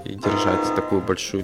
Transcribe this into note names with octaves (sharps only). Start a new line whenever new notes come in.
G#2 D#3 E3 D#4 F4